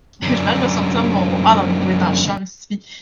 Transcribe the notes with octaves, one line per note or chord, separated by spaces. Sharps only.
F#2 D3